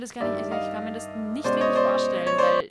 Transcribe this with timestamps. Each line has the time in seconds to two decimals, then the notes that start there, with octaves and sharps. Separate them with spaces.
0.20 G2 D#3 G3 D5 E5
0.51 D#5 F5
1.44 B2 G#3 C#4 C5 D5
1.60 C#5 D#5
1.76 C5 D5
2.27 C#5
2.38 C5 D5